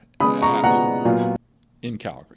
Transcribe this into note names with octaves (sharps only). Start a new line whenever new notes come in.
C#3 G#3 B3 B5 D#6
A#5 C#6
C#3 G#3 B3 F#5 A#5
A#2 F#3 B3 F4